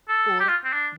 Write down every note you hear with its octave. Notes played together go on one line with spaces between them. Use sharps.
A4
G4
F4
C4
D4